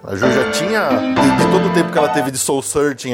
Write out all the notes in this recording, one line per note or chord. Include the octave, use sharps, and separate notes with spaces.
G#1 A3 D5 F6
C4 D#4
C2 C3 E4 D5 A5
F3 A3 A#3 D4 E4
D#5 F#5 A5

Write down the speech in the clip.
A Ju já tinha, de, de, todo o tempo que ela teve de soul searching